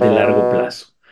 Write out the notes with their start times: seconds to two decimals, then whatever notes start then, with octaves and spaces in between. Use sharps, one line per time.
0.01 B2
0.12 A2
0.23 B2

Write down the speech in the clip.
de largo plazo.